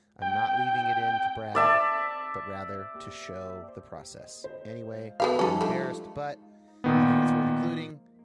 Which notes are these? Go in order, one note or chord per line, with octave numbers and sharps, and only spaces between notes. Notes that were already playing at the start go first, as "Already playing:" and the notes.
G5
D5 E5 A5
C5
B3 F#4 G4 A4 B4 F5
F3 G3 C#4 D#4 A4
D3 A3
A#2 D#3 B3